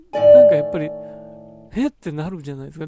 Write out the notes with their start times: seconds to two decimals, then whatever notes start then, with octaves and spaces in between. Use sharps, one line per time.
0.13 A2 D#3 D5 G#5